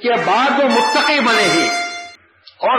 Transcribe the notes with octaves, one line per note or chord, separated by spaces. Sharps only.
G4
A5
F5